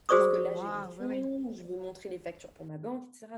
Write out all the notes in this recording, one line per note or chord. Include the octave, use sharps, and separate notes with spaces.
F#4 G#4 C5 D5 C#6 D#6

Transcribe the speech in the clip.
Parce que là, j'ai je veux montrer les factures pour ma banque, etc.